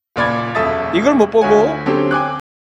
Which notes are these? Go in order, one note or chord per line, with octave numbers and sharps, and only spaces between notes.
F#1 A#2 D5 B5 G#6
E1 F#2 A4 E5 D#6 A6
D2 F4 F#4 C#5 G#5
D3 F#3 C4 C#4 G4 A4
G5 G#5 D6 F#6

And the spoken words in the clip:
이걸 못 보고